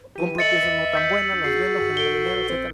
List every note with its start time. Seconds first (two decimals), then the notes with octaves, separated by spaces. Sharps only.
0.18 E3 D#7
0.38 D#5 E5 A6 C#7 F#7
0.93 E6 G6 B6
1.44 F#4 G#4 C7
1.97 A4 D7 G7
2.50 C4